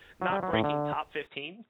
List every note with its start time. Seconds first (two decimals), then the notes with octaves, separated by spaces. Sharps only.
0.22 F#3
0.32 G3
0.43 F#3
0.53 A2
0.64 D3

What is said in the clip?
not breaking top 15.